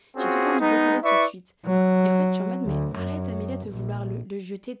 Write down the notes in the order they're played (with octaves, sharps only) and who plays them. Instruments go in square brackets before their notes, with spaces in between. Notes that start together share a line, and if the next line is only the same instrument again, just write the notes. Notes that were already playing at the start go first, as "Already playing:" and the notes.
[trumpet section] C4 C#4 F4 F#4 G#4
G#3 B3 D#4
E4 B4 D5 E5 C#6
[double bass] F#3
D2
F#2
A#1